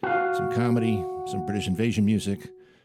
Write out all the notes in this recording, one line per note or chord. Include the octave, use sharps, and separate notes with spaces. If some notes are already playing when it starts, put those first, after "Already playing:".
F#4 F5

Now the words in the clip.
some comedy, some British invasion music,